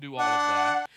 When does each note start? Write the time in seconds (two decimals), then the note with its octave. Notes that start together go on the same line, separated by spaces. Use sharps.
0.18 D4 F#5